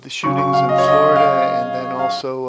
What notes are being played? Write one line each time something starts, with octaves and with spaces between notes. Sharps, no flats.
C#3 F#3 C#6
C#6
F5
D#5
C#5
D#5
F5
F5